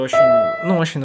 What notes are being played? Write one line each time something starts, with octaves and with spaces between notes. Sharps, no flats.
E5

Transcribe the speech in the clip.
очень, ну, очень